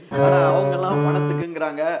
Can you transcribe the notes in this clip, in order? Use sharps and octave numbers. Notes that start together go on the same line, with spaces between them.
C#3
D3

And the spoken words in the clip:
ஆனா அவங்க எல்லாம் பணத்துக்குங்கிறாங்க